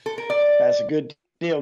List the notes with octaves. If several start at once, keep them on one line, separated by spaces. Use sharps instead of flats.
A4
A#4
D5